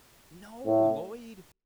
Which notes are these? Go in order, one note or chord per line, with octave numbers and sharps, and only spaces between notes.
A2